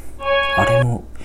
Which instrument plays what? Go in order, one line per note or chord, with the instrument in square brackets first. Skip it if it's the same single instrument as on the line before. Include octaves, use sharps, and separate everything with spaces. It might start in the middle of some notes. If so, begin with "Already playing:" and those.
[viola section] C#5 G#5